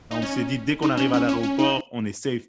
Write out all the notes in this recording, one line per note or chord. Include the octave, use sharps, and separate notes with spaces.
D#4
C#4
D#4
C#4
C#4
C#4
C#4
D#4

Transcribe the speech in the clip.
On s'est dit, dès qu'on arrive à l'aéroport, on est safe.